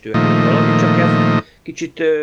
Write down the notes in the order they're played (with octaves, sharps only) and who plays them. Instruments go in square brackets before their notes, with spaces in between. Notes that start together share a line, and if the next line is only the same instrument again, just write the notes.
[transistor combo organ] A#2 D#3 F3 A3 D#5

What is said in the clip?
történt valami, csak ez kicsit